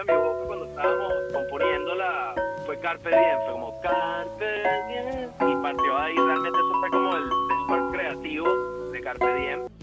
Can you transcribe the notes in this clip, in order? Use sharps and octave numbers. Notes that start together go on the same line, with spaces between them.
F#4 B4 E5
F#4 B4 C#5
C#5
C#5
F#4 B4 C#5
E4 C#5
E4 C#5 E5
E4 C#5
E4 C#5 F#5
C#4 F#4 B4 G#5
C#6
C#4 F#4 B4 C#6
E6
C#6
B5
C#4 F#4 B4 C#6
E6
C#6
B5
C#4 F#4 B4 G#5
F#4 B4
F#4 B4 F#5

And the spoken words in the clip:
de mi boca cuando estábamos componiéndola fue Carpe Diem, fue como Carpe Diem y partió ahí, realmente ese fue como el spark creativo de Carpe Diem.